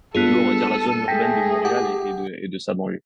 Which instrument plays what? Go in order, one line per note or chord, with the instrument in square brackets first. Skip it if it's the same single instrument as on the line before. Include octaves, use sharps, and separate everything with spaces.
[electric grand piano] G2 [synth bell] B3 F4 G#4 [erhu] A4
[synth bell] D#7
[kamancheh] A3 G#4 [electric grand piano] G5 [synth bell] A#6 B6
[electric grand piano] G4 [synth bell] F#5